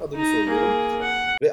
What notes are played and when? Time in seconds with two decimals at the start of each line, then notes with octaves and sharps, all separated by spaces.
0.16 D#4 A#5
0.48 A#3 G#4
1.02 F#5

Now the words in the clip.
adını soruyorum. Ve